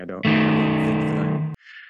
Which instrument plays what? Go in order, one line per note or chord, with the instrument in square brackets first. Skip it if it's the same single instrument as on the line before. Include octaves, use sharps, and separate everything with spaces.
[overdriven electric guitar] D#3 A3